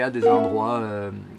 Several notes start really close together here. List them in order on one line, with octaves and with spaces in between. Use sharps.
A#4 F#5 C#4 E5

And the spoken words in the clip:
à des endroits euh,